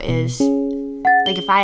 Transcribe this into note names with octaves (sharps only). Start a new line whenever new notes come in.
B2
C#4 G#4
F#5 A6
G7